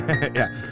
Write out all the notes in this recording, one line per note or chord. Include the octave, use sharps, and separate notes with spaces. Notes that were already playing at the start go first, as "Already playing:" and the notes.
Already playing: A#1 A#2 F3
A#6
G#6